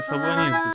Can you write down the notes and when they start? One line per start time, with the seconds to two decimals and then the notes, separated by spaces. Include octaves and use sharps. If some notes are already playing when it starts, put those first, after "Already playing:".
Already playing: D#5
0.08 C#4
0.23 E4
0.37 E4 E5
0.51 E4 G#5